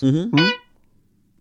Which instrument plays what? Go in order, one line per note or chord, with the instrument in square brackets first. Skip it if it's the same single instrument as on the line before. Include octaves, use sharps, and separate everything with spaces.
[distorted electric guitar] B4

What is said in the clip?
Hmm?